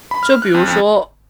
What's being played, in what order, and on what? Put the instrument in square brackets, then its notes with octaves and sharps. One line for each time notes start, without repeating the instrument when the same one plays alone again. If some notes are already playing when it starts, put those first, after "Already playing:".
[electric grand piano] B5
F6
F#6
F2
F2